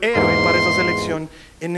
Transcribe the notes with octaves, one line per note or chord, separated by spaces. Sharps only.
E2 G#2 A#3 C6